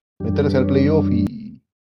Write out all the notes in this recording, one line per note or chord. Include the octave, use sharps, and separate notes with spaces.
F#2 E3 G3 D4 G4
A4
B4
C#5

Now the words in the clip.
meterse al playoff y,